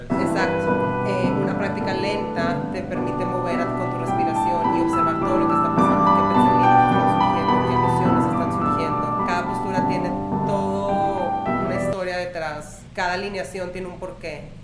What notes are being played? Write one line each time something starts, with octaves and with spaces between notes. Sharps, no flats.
G2 E3 G3 E5
B4
B2 G3 D4 B4
G2 D3 A3 D4
A2 A3 D4 A4
B4
G2 D3 B3
B2 G3 B3 D4
B2 G3 D4 E5
A2 G3 D4 G5
A5
A2 E3 G3 B5
E6
A2 E3 G3 D4 D6
E6
G2 G3 D4 D6
B5
B2 B3 D4 A5
G5
G2 G3 B3 D4 G5
B5
E2 B2 B3 B5
B5
A5
B5
G2 E3 B3 E6
D6
B2 A3 D4 E6
D6
B2 G3 D4 B5
A5
G2 D3 G3 D4 A5
G2 D3 G3 D4 A5
A2 G3 D4 G5
G5
E2 B2 G3 B3 E5
D5